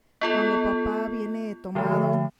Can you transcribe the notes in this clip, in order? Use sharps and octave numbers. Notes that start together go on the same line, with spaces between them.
B3 F4 A4
D3 F3 A3